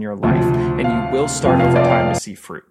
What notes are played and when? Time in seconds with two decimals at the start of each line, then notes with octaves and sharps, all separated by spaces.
0.23 D2 C3 F3
0.84 F5
1.44 F1 F2 C3 F3 F5
1.59 F5
1.76 D5
1.90 F5